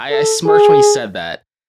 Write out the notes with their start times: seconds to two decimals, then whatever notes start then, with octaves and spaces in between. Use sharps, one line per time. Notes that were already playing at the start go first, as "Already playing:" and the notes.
0.11 A4
0.46 G#4